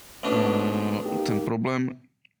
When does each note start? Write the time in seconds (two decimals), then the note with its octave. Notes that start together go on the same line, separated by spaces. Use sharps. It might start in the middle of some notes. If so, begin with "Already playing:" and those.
0.23 A1 B2 D4
1.05 A#3 D#4 G4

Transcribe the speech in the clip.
eh, ten problém